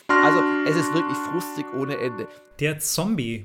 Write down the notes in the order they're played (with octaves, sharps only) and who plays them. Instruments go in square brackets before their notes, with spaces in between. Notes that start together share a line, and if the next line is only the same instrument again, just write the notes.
[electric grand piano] D4 F#4 C6 F6 A#6